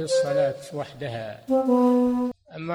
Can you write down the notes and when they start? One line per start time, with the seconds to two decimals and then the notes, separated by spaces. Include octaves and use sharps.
0.09 C5
0.27 C#5
1.48 C4
1.66 B3